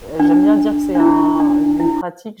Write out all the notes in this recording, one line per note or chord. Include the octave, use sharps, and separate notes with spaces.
D4
D4
E4
D4
E4